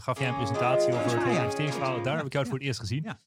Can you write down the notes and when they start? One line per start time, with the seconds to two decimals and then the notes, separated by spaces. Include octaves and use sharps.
0.16 C#3 A#3 C#4
0.54 D#3 G#3 F4
0.92 A#2 F3 C#4 F4
1.29 D#3 C#4 G#4
1.67 C#3 F3 A#3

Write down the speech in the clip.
gaf jij een presentatie Oh, over het waar, hele ja. investeringsverhaal. Daar heb ik jou het voor het eerst gezien.